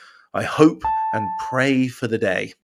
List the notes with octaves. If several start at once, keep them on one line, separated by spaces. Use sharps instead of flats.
A5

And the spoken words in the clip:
I hope and pray for the day.